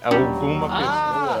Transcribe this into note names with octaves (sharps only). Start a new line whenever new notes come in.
D#2 F#3 G3 C#4 D4 C#7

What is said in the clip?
alguma Ah,